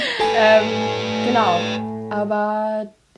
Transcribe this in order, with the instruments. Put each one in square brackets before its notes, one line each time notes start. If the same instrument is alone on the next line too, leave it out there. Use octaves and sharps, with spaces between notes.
[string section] A2 [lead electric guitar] G4 B4 [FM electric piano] A4 G#5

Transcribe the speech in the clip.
ähm, genau. Aber